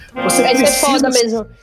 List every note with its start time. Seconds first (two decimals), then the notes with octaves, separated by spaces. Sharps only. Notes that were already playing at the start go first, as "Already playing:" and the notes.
0.15 A#2 F3 C4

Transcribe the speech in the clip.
Você Isso é precisa. foda mesmo.